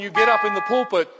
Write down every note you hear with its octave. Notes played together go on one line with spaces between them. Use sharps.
G#5 D6 G#6 B6 D#7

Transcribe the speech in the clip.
you get up in the pulpit,